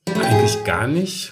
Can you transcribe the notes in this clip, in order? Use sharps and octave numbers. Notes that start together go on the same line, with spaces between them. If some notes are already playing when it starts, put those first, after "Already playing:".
G3
A3
G4
G#4